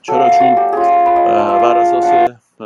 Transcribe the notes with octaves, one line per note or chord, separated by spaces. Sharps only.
F#3 A#3 D4 A4
F#4
G4
A#3 C#4 F4 G#4
B4
D#5
A#3 D4 F4 F5
E5
F5
F3 A#3 D4 F4 F#5